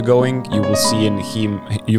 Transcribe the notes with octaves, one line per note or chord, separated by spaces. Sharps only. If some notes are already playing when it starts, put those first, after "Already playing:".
Already playing: A#2 G3 A#3 D#5
A#2 G3 A#3
E2 C#3 G#3 C#5
C#5
D#5
E2 C#3 G#3 B5